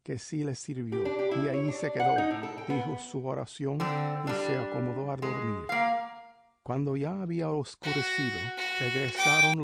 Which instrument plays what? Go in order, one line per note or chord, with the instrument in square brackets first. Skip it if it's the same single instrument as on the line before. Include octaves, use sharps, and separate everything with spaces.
[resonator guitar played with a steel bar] G4
D4
G4
E4
C#5
D4
F#5
D#4
A2
A4
G5
B3
D3 C4
G3 D4
G#3
A#3 F5
[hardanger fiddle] F#4
F#4
G5 D6